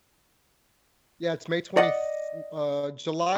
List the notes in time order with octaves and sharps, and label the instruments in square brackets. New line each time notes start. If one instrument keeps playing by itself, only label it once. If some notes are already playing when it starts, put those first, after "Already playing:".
[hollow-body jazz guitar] D5 D#5 F#5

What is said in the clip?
Yeah, it's May 20, uh, July.